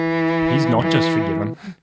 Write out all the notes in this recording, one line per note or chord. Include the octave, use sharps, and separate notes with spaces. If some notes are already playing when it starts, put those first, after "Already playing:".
Already playing: E3
E3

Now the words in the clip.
he's not just forgiven